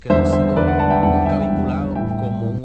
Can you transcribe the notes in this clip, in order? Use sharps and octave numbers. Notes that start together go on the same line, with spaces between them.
E2 D3 G3 C5 E5
C5 E5
E2 D3 G3 B4 D5
D5 F#5
F#5 A5
E5 G5
E2 D3 G3 F#5 A5
E5 G5
E2 D3 G3
A2 G3 E5 G5
A2